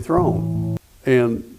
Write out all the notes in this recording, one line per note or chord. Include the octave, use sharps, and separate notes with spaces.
A2 E3
A2